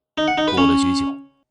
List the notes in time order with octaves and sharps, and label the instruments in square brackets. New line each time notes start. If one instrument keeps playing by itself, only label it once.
[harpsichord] D#4
F#5
D#4
B4
C#4